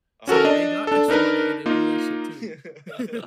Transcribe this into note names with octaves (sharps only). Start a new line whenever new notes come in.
C#4 F#4 A4 A#4
D4 D#5 A5
D4 A4
D4 D#4 A#4 B4
A#3 D#4 F4